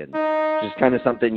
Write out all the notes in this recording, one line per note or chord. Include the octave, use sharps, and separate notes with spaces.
D#4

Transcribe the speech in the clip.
and just kind of something